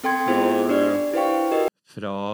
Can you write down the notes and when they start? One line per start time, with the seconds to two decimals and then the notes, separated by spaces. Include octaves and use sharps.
0.04 C4 A4 G5 C6 G#6
0.27 B3 E4 F4 G#4 C5
0.69 D4 G4 D5
1.14 E4 B4 C5 F5 G5 C#6
1.51 F#4 G4 A#4 B4 D#5